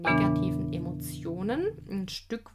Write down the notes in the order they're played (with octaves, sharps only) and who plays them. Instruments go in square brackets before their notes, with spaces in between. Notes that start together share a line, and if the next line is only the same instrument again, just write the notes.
[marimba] E2 A#2 C#3 E3 B3 D4